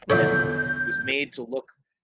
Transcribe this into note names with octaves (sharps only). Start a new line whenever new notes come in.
E2 D3 F3 A4 C#5 D5 E5 G6